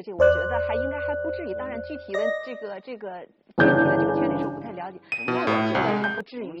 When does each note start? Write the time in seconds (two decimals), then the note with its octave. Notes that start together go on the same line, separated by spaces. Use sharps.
0.19 E2 C5 D5 F#6
2.14 D5 D#5 A#6
3.58 G1 C#3 E3 D4 G6
5.12 D#7
5.28 B2
5.47 A2
5.75 C2
5.88 G#3
6.04 G6